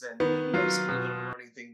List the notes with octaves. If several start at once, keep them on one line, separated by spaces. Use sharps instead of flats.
D#3 B3
F#3 F4
B2